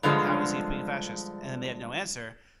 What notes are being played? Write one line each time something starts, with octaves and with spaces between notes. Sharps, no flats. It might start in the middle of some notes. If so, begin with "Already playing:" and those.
G2 D3 F3 G#3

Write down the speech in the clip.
Like how is he being fascist? And then they have no answer.